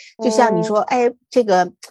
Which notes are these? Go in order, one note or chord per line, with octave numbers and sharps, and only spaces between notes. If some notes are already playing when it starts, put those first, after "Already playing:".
A3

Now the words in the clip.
就像你说，哎，这个